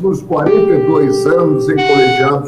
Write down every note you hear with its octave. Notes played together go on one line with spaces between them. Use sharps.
G4
F#5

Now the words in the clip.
nos 42 anos em colegiado